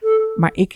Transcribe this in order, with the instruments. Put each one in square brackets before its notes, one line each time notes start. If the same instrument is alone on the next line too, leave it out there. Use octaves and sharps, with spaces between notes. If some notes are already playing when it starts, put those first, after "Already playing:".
[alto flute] A4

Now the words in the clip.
Maar ik